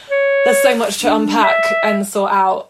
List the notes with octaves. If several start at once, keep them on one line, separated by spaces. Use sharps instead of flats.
C#5
D4
E5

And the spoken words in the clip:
there's so much to unpack and sort out.